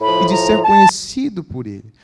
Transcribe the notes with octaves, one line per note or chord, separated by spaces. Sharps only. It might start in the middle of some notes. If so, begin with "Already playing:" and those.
A2 F3 B5
A#5
A5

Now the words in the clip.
e de ser conhecido por Ele.